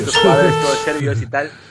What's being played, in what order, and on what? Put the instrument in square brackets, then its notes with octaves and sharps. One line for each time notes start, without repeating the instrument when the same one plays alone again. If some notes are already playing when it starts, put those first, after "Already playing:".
[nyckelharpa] A4 [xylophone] A#4 A#5 A6